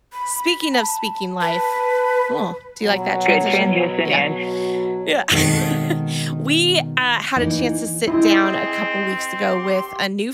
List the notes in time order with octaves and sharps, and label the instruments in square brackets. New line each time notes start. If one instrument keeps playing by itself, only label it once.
[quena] B5
[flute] A5
[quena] B4
[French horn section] B2 F#3
[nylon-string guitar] B2 D#3 G#3 C4 A4
E3 A#3 D#4
[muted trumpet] C4 [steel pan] E4 [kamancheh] G#4 D#5
[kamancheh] G4 C6